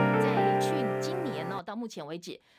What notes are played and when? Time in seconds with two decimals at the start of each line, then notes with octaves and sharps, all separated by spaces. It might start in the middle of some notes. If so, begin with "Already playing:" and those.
Already playing: C3 G3 A#3 D4 A#4
0.13 A4
0.37 G4